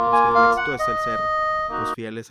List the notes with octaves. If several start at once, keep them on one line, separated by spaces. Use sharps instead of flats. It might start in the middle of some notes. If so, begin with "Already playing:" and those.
Already playing: A#3 F4
G#5
F5
F#5
D#5
A#3 D#4 F#4